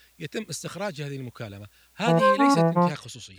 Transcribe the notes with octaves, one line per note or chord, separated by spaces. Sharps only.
E3
C5
C#4
E3
F3